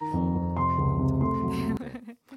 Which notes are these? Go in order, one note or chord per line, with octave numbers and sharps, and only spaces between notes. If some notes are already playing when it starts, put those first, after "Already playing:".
Already playing: D#3 A#5
F2
F2
C3 C6
C#2
C3
A3 C6
F#3